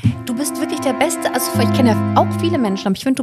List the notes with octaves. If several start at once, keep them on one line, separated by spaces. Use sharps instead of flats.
C4 E4 F4
G#2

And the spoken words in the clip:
Du bist wirklich der Beste, also ich kenne ja auch viele Menschen, aber ich finde,